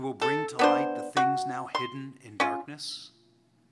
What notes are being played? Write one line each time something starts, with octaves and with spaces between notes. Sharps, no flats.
A4
B3 D4 C5
F#4
C6
C#4 F4